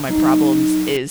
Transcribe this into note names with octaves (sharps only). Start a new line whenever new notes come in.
F#3 D#4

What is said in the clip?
my problems is